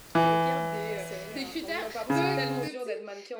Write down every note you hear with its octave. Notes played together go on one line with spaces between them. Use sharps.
E3
C#3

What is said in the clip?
qui requiert des, c'est vrai, des hein. critères. C'est tellement de- dur d'être mannequin.